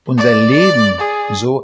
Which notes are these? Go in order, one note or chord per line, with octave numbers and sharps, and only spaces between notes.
D5
D5
G#4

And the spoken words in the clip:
unser Leben so